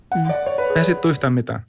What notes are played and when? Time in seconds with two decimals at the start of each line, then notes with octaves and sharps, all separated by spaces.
0.12 F#5
0.29 D5
0.46 C#5
0.58 B4
0.70 G#4